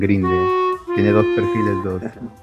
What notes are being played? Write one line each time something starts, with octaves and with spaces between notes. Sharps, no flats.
F#4
F4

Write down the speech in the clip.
Grinde. Tiene dos perfiles, dos.